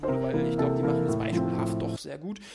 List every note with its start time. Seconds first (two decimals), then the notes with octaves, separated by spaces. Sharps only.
0.03 C5
0.08 C3 A#4
0.34 E3 A#3
0.58 C3 A4
0.83 E3 A#3 A4
1.08 A2
1.33 F3 C4
1.57 A2